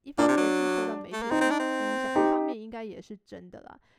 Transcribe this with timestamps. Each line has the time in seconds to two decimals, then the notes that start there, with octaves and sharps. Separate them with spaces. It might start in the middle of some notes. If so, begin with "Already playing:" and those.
0.18 A#2 D4
0.28 C3
0.37 F#3
1.13 A3
1.22 A#3
1.31 C4 D#4
1.41 C4
1.50 D4
1.60 C4
2.15 D#4 G4